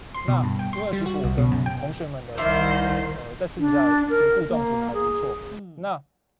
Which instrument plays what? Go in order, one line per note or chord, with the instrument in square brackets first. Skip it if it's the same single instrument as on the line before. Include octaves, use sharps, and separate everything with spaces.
[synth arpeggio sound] C6
B2
G2
G5
C6
G3
F#4
C2
B2
F#2
G5
[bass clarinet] C2 [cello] D#3 C5 [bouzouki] E4 F4 D5
[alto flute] D4
A#4
A#3
G#4